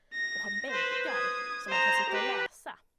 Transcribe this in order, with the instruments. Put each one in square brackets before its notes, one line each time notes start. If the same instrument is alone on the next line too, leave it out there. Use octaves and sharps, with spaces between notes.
[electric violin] A#6
B4 C5
D#6 G#6
C5 A#5
G4 B4